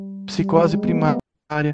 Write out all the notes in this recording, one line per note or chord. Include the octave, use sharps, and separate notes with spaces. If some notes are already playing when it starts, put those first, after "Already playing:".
Already playing: G3
G3
G#3
G#3
B3
A#3
B3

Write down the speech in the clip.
psicose primária,